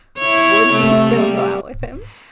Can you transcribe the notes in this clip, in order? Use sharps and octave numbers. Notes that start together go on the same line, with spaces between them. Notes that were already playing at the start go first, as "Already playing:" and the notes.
E4 C#5
C3 A3
G3 A#3